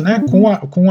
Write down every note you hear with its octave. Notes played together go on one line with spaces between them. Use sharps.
A#3
G3
D4
B2
B3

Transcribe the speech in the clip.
né? com, a, com